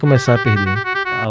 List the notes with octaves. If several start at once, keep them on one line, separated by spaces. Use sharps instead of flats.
F#4
G4
F#4
G4
F#4
G4
F#4
G4
F#4
G4
F#4